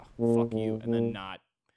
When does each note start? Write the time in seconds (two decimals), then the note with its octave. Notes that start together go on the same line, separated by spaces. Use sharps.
0.19 A#2
0.51 A2
0.85 A#2